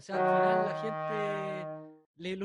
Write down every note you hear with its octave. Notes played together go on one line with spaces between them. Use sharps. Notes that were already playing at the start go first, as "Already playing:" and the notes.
D#3 F#3